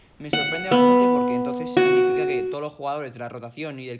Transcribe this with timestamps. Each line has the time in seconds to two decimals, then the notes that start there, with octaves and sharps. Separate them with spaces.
0.33 F#5
0.71 B3
1.77 F#4